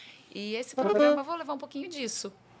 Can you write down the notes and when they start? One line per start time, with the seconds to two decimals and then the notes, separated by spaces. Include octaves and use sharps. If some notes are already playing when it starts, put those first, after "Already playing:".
0.78 C4
0.83 G3
0.88 G#4
0.93 G#3
0.99 D4